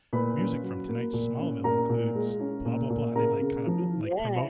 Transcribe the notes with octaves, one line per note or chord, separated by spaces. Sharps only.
A#2 B4 B5
C#4
F#3
A#3
A#2
C#4
A#2 A#4 A#5
A#2
G#3
C#4
A#2
A#2
C#3 A#4 A#5
C#3
F3